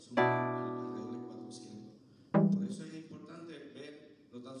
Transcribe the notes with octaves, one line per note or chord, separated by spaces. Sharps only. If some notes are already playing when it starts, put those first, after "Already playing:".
B2 D4 E4 D5
E3 G3 G#3